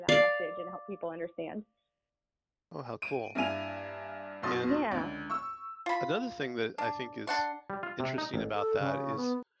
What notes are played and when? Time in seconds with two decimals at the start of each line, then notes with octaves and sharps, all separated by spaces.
0.09 D5 F5
3.02 D7 D#7
3.35 G2 A#3 E4 G#5 D#7 F7
4.42 F#1 B2 C6 D#6 A6
4.91 C#2 D3
5.30 C#6 E6
5.86 F4 B5
6.78 D4
7.27 D4 F#5 C6
7.70 G3
7.83 F4
8.00 C3
8.18 D#4
8.34 A1
8.54 A4
8.79 C#3
9.16 B3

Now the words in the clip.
that message and help people understand. Oh how cool. And yeah. another thing that i think is interesting about that is